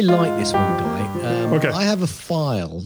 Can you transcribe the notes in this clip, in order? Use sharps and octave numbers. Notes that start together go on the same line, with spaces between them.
G#3 F4
G#2
G#2
G2 G4
F3
A#3
G2
F3
F3
D#3